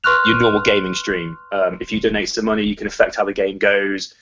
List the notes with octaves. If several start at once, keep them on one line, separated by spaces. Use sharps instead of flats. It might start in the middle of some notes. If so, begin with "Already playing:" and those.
B4 C6 C#6 F6 F#6 F7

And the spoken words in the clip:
your normal gaming stream. Um, if you donate some money, you can affect how the game goes.